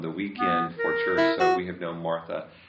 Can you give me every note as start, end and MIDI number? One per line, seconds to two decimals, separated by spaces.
0.38 0.64 59
0.79 1.48 70
1.18 1.32 64
1.40 1.54 66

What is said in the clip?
the weekend for church. So we have known Martha